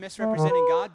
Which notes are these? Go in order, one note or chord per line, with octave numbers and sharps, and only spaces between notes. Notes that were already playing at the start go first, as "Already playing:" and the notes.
A3
D#3
B4